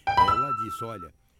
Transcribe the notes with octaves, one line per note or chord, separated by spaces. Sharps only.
G5
B5
E6